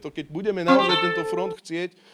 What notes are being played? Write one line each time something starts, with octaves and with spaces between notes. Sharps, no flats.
C4
G4
A4